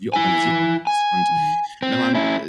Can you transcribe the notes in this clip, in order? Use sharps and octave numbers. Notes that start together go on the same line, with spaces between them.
E4 G#5
G#5
C4
C#4 E4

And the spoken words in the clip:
wie organisiert mhm. man es. Und mhm. wenn man äh,